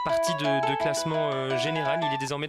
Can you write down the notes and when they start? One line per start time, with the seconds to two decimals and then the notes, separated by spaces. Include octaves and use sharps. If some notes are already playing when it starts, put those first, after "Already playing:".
Already playing: B5
0.09 E4
0.27 C#5
0.44 E4 G#5
0.63 A4
0.80 E4
0.97 B4
1.14 E4
1.32 D5
1.50 E4 F#5
1.67 B4
1.75 G#5
1.85 E4
2.02 D5 A5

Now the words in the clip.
partie de, de classement général. Il est désormais